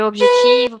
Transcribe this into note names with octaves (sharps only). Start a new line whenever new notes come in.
B4